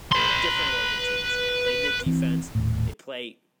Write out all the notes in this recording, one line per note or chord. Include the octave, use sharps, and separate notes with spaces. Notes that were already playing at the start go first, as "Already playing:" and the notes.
B4 C6
E3 C4
D#1 A2